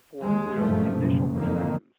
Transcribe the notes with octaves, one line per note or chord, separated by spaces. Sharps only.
D#2 G#3
F#1 G2 A#2 D#3 F3 A3
F#1 C#2 B2
F2 A2 D3 D#3 A#3